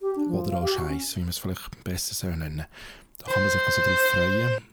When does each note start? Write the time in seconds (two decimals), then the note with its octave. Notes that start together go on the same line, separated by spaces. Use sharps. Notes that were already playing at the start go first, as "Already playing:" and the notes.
0.01 G4
0.16 D4
0.28 F3
0.51 F5
0.62 G4
0.76 F#4
0.89 C#4
3.28 C5